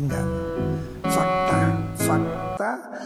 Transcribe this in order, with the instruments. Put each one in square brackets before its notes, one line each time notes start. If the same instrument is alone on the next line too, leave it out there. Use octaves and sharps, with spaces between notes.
[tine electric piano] E2 C3 F#3 [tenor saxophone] E3
[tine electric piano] F#2 D#3 G#3 C4 F#4
[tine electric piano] E3 G#3 C#4 [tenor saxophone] F#3
[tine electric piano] G#2 E3 C4 D#4
[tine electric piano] A2 E3 A3 C4 E4 [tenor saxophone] G#3
[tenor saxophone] F#3
E3
F#3